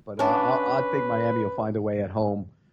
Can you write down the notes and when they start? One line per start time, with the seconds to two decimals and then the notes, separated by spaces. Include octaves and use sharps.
0.19 C#4 D4 B4